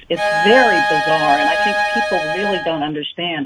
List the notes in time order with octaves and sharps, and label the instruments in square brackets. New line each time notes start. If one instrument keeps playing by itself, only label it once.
[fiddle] D#5 G#5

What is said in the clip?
It's very bizarre, and I think people really don't understand.